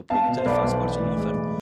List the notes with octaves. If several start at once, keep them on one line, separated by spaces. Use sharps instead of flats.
B3 F5 A5
B2
C5
B1 B4 D5
B1
E3
A2
G#3
B1